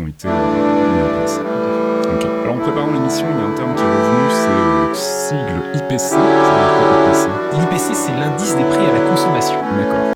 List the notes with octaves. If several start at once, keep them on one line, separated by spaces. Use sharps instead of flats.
G2 E3 A3 D4
A2 E3 G3
E2 D3 A3 E4
E3 A3 E4 G4
C#3 F#3 C#4
D3 F#3 C#4 E4 G4
F#2 E3 G3 D4 F#4
D3 F#3 B3 E4
E3 A3 C#4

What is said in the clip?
ont été euh, mis en place. Tout à fait. Ok. Alors en préparant l'émission, il y a un terme qui est revenu, c'est euh, le sigle IPC. Ça veut dire quoi IPC L'IPC, c'est l'indice des prix à la consommation. D'accord.